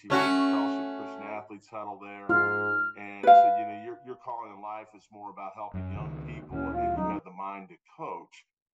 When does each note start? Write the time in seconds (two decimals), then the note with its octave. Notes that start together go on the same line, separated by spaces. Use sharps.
0.10 A3 C#4 F#4
2.29 G#2 F4 F6
3.23 B4 F5
5.74 F#2
5.96 C#2 D#3
6.50 D2 A#2 E3 C#4
6.74 F4
6.97 D2 F#3 C#4 D#4